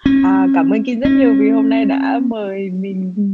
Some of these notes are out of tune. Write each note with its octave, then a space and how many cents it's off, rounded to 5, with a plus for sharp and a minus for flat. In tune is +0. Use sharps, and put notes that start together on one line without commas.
C#4 -35
C#4 -35